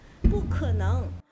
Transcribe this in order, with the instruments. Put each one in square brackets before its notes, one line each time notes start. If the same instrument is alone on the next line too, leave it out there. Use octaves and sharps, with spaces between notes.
[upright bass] F#1 F2